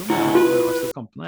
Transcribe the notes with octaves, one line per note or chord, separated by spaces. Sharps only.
A2 D3 E4 F#5
F4 B4